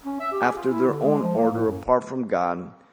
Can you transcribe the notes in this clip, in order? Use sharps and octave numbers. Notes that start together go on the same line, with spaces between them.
C#4
E5
G4
G#4
F4
E4
D3
G#3
F3
A#3
A2
F#2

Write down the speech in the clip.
after their own order apart from God